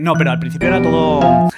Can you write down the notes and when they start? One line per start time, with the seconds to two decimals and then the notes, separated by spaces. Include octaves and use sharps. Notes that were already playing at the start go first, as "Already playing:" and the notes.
0.14 E3 F#6
0.61 E1 F2 B2 G3 B3 A#6 D7
1.21 F3 E5 F5 G#5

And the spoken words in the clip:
No, pero al principio era todo,